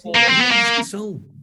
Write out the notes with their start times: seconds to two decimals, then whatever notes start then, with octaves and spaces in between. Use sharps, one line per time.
0.16 A#3
0.29 C4
0.41 B3
0.51 A#3